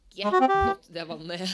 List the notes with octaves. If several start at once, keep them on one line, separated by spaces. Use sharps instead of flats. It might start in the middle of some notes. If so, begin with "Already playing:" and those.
G#3
F#4
C4
G4